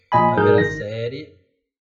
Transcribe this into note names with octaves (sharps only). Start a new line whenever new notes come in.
A#1 A#2 D#5 G#5 B5
G#2 F#3 D#4 G#4 A#4 G6
G#1 D#3 A#6